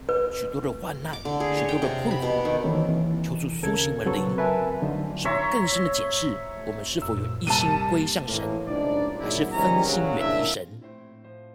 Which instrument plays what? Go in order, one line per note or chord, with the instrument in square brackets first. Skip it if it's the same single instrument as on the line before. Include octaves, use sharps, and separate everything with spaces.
[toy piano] B4
[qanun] D6
D3
G#4
C#5
G5
C3
B5
B2
D#3
[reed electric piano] D#3 E3 A#3 C4 A4 C#5
E3
D#2 C#3 A4 A#4 G#6
C#3 F#3 C4 A4 B4 C#6
A#4 B4 E5 G#5 A5
D3 F#3 D#4
[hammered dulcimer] C#5 E5 A#5 C6
[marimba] F#2 A#2 [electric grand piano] E6
[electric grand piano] C3 G3 A#3 [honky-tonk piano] A5 D#7
[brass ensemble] A2 E3 A#3
C#2 C3 D4 D#4 D5
A#2 D#3 F#3 G#3 E4
C#2 C3 D#3 G3 C#4 A#5
D2 C#3 F#3
C2 A#3 D4 E4 A4 E5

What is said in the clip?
许多的患难、许多的困苦，求主苏醒我们的灵，什么更深的检视我们是否有一心归向神，还是分心远离神。